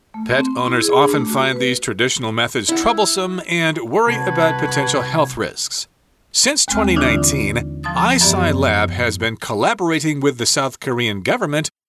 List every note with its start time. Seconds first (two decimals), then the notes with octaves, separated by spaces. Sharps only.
0.14 A3
0.31 C4
0.43 C6
0.66 E4
0.82 G#4
1.01 D4
1.13 A3
1.30 F#4
1.52 B4
2.69 E4 F#5
4.07 C2 F#4 B4 F#5 A5 G#6
6.68 D#2 G#3 C4 F6
6.96 D3 E3 D4 D#4 F4
7.83 F3 A5 C6 D#6 A6
8.21 F#2 E3 B3 G4 D5 A#5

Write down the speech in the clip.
Pet owners often find these traditional methods troublesome and worry about potential health risks. Since 2019, iSci Lab has been collaborating with the South Korean government